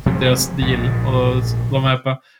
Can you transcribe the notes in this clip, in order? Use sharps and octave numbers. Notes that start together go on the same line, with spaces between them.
C3 F3 G#3
A#1 G#2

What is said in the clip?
Typ deras deal. Och då, de är bara,